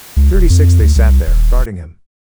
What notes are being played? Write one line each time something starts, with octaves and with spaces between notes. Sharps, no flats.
C#2
D#1
F2
D2
C2
D#1